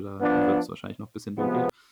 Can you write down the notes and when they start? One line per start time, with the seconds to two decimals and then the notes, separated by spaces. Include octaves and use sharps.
0.20 F3 B3 D4
1.36 C3 F3 G#3 B3